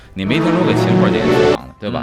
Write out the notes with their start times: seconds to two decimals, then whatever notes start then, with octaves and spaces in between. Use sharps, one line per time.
0.22 E3 A3 D#4
0.53 A#2 F#3
1.09 C3 F#3 A3 D4 F#4 A4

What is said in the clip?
你没听说给秦桧建一祠堂的，对吧？